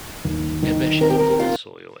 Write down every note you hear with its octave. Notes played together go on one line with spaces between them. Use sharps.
D#2
D#3
C4 A#4
G4
A#4
F4